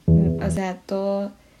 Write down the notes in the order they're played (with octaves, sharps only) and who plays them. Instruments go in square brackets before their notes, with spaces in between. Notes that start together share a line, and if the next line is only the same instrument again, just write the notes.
[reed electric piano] E2